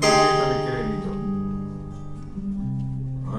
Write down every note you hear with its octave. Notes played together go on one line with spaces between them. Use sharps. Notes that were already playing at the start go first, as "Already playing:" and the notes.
D#4 G4 G#4 D#5 C6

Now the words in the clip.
tarjeta de crédito. A